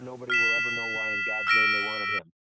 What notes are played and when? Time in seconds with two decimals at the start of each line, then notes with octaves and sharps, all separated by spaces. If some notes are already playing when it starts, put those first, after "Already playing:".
0.30 F6 B6 E7
1.47 E6 F6 A#6 D7